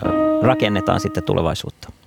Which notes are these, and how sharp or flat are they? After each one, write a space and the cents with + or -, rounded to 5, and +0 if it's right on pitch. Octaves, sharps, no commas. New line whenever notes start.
D#4 +0 D#5 +0